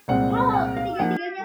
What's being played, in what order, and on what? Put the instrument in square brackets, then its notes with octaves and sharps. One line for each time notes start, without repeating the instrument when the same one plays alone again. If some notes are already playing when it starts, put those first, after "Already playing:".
[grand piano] C2 A#2 G#3 C4 F#5
F#5
F#5
F5
F3 A#3 D#4 F#5